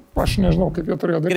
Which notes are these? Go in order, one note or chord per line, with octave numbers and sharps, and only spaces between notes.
D3
B2
C#3
D#3
E3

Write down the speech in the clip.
aš nežinau, kaip jie turėjo daryti.